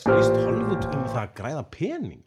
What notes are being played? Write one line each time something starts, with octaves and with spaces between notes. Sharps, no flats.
A1 A#2 G4 C5 F6